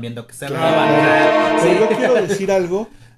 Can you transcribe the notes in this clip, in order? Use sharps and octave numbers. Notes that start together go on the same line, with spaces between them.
A3 D#4 F4 A#4 D#5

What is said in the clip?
viendo que se Claro, roban. claro. O sea, Pero sí. yo quiero decir algo